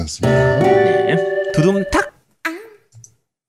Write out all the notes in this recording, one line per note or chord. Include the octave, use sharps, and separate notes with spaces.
C3 D5
F#4 G4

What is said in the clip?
않습니다. 네. 두둠탁.